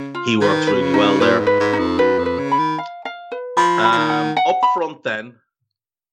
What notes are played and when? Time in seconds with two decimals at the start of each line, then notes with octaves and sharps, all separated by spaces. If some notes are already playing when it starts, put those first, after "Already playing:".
Already playing: C#3
0.15 F4
0.41 D#3 B4
0.67 B4
0.73 B2
0.81 C#3
0.94 D#4
1.20 A#2 B4
1.40 G#2
1.47 B4
1.60 G#2
1.73 D#4
1.79 F2
1.99 F#2 B4
2.19 F2
2.26 B4
2.39 C#3
2.52 B5
2.59 D#3
2.78 F5
3.05 F5
3.32 B4
3.57 F3 B5
3.84 B5
3.92 F3
3.97 D#3
4.10 F#5
4.37 F#5
4.63 B5